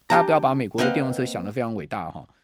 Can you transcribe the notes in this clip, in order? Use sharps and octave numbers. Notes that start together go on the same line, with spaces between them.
D4 G4 A5 A#5
A#3 C4 B4 D#5 F5 F#5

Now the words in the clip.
大家不要把美国的电动车想得非常伟大哈，